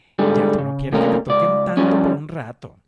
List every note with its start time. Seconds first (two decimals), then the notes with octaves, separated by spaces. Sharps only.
0.19 G#2 D3 G3 G#4
0.59 C#3
0.92 C3 G3 A3 A#3 C#4 A#4
1.29 C#2 D5
1.77 G2 F3 G3 G#3 C#4